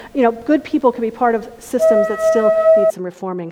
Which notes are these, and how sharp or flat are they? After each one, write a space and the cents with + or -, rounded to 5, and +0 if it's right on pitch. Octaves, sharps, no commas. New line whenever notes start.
E5 -40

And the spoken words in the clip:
You know, good people can be part of systems that still need some reforming.